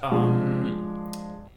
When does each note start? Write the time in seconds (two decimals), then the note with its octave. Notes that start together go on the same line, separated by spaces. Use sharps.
0.11 F3 G#3 D4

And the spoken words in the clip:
Ähm,